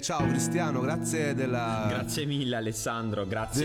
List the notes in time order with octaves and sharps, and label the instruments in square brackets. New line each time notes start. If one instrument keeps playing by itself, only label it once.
[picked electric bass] A#2 E3